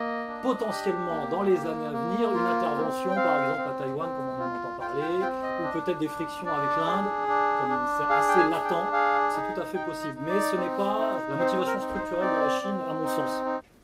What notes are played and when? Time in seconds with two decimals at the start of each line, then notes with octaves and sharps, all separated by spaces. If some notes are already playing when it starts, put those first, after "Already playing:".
Already playing: A#3 D#5
0.28 D4
0.70 G4
1.10 A#3
1.52 A#3
1.93 A#3
2.34 F4
2.75 C4
3.10 G5
3.16 C4 F5
3.57 C4
3.98 C4
4.39 F4
4.81 F4 G5
5.01 G5
5.21 C4 G5
5.43 D#5
5.63 D4
6.04 D4
6.45 D4 D5
6.87 G#4
7.28 D4
7.69 D4
8.10 G#4 F5
8.29 G5
8.37 G#5
8.51 D4
8.65 G5
8.92 G#4 F5
9.34 D#4
9.75 D#4 G5
10.02 D#5
10.16 D#4
10.29 D5
10.57 C4
10.98 D#4
11.39 C4 C5
11.66 A#4
11.80 D#4
11.94 C5
12.21 C4 D5
12.62 C4
13.04 D#4
13.45 D#4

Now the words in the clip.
potentiellement dans les années à venir une intervention par exemple à Taïwan comme on en entend parler, ou peut-être des frictions avec l'Inde, comme c'est assez latent c'est tout à fait possible. Mais ce n'est pas la motivation structurelle de la Chine, à mon sens.